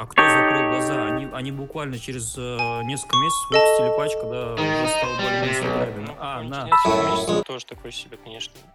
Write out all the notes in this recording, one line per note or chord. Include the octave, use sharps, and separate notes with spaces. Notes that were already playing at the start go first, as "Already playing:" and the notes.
D#4 G4 A4 C#5
G#5
C#6
A4 D#5 A5
D#3
D#4
C5
G3
C3
B1
A5 B5 E6
F#2 A2 F#3
A#1 G#3